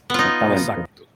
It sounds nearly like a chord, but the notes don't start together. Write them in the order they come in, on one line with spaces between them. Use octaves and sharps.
B3 F4 D#4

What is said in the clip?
exactamente. Exacto.